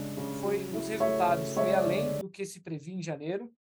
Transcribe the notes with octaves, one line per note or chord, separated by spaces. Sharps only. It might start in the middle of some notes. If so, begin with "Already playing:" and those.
Already playing: C#3 G#3 D4
C#3
F#3
E4
A3 C#5 E5
C#3
G#3 C#5 E5
D5
D3
D5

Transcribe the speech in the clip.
foi, nos resultados, foi além do que se previa em janeiro.